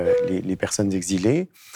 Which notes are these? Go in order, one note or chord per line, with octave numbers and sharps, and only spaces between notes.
B4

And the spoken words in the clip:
les, personnes exilées,